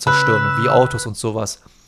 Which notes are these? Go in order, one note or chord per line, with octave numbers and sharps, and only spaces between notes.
C#3 B4 E6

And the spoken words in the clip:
zerstören, wie Autos und sowas.